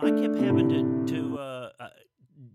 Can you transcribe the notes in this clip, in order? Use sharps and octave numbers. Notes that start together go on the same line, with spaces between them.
A3 D4
C3
A2 D3